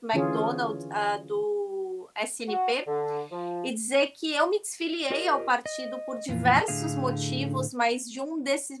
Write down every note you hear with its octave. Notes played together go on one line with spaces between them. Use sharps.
D3 E3 C#4 F4 G#4 C#5
F#4
D3
F3
F4 G4 A#4 D#5
D#5
F2 A#2 E3 F4
A2 D3 A3 G#4 F5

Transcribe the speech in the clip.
McDonald uh, do SNP. e dizer que eu me desfiliei ao partido por diversos motivos, mas de um desses